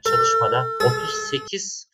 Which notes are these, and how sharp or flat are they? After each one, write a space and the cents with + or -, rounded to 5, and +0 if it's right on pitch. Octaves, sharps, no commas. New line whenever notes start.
A4 +35
A4 -35